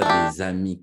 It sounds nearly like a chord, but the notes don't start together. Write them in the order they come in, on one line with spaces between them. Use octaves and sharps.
D4 A3 G4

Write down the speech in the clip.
as des amis